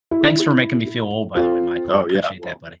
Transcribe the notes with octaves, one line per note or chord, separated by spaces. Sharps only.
E4
C4 F4 A4